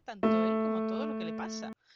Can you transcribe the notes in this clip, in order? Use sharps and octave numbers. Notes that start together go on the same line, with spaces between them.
A3